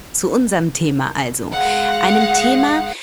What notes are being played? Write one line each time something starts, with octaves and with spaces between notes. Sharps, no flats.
G#3 F5 F#5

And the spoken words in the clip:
Zu unserem Thema also. Einem Thema,